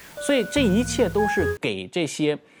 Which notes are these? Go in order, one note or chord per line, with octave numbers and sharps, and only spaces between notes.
D5 F#6
B1 G#2 E3 A#3
G#5 G#6
F2 G#4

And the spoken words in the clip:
所以这一切都是给这些。